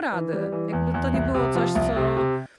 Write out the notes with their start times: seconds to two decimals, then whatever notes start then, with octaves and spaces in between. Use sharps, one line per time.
0.12 E3
0.33 G3
0.52 E3
0.73 E2
0.94 E2
1.14 C2
1.34 C3
1.55 F3
1.75 C2
1.96 C3
2.16 C3